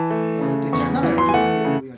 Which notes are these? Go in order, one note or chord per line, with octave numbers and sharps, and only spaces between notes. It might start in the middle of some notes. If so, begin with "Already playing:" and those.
Already playing: E3 A5
A3
C#3
E2 C#6
E3
C6
G#5
A3 F#5
C#3